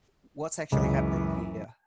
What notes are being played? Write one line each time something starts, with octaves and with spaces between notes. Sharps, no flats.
C#2 F#2 E3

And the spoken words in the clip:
what's actually happening here?